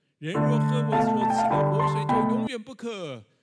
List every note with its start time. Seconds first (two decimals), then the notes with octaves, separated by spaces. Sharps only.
0.34 D3 A3
0.92 B2 A3 F5 A5
1.21 A5
1.30 G5
1.38 F5 A5
1.50 D3 G3 G5 B5
1.79 A5 C6
2.09 B2 A3 G5 B5